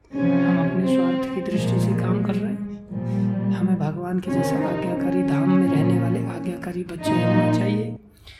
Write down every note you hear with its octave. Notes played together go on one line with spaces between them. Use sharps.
C3 F3 C#4
C4
A#2 F3 G#3
G#3
A#2 F3 G3
C3 D#3 C#4
D#4
C#4
A#2 F3
A#2 F3 D#4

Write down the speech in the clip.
हम अपने स्वार्थ की दृष्टि से काम कर रहे हैं, हमें भगवान के जैसा आज्ञाकारी धाम में रहने वाले आज्ञाकारी बच्चे होना चाहिए।